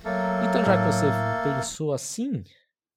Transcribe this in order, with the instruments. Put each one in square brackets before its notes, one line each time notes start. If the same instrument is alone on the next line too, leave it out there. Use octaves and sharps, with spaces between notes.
[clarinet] F#3 [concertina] A3 A#3 A4
[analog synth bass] A2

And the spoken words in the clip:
Então, já que você pensou assim,